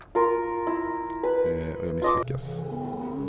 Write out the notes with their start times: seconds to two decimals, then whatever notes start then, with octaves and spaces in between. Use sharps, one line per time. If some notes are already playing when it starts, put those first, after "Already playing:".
0.15 F4 A#4
0.67 E4
1.23 B4 B5
2.02 F4 D#5 D6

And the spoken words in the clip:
Eh, och jag misslyckas.